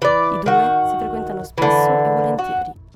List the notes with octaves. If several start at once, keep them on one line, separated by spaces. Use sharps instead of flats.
E3 D5
D#3 F#4
D3 E3
F#4